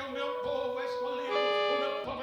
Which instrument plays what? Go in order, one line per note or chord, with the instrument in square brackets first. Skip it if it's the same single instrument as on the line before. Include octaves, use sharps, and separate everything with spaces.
[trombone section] B4
[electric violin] G#4 D5